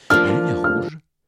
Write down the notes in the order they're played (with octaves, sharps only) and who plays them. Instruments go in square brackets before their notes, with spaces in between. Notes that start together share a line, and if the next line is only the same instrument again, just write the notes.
[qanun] F3 A#3 D4 [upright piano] F6
[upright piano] F6